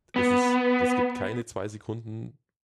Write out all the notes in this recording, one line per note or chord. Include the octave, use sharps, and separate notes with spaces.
B3